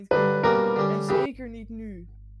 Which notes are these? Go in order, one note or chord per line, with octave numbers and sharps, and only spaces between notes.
G2 D3 F#3 B4
B2 G3 A#3 C#4 F#4 A#4
D3 G3 C#4
C#3 E3 G4